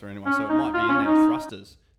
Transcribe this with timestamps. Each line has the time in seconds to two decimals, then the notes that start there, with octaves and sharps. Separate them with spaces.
0.26 C#4
0.50 D#4
0.74 F4
0.89 C#4
1.05 D#4